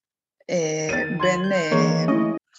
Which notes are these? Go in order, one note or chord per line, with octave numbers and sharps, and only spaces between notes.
D#3 A6 D#7
C6 G#6 F#7
G6
E3 G#3 A#3 C#5 C#6
A3 C#4 E4 D#5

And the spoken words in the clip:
אה, בין, אה,